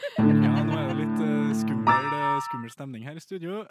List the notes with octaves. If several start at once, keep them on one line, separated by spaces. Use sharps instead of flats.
A2 D3
A#5 D6 E6 A6